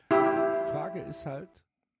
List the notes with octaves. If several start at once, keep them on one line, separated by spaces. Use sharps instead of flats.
E4 G4